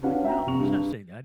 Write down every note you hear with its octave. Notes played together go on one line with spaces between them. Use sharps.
C#4 D4 F#4 B4 F5 F#5
E5 G5 A#5
F1 C3 C#6 F7
G2 D4 G#4